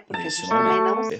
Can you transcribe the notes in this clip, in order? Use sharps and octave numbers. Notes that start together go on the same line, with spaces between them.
A5
A3
C#6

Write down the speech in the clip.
Porque neste a gente momento. também não Perfeito.